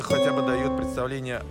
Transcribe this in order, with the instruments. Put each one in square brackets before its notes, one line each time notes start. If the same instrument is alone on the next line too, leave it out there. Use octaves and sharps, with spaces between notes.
[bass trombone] C4 [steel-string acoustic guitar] C#5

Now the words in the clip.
хотя бы дает представление,